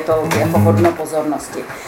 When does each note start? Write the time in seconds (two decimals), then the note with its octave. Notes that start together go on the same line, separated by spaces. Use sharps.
0.24 E3
0.34 A2
0.45 E3
0.55 G#2